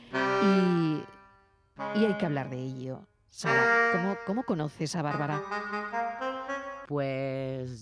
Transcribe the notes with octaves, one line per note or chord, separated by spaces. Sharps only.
C3 G3
C#3 G#3
G3 A#3
G#3
G3
G#3
G#3
A#3
C4
C#4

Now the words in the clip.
y, y hay que hablar de ello. Sara, ¿cómo, cómo conoces a Bárbara? Pues